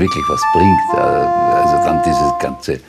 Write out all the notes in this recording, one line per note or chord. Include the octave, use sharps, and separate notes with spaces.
D6
A5
F4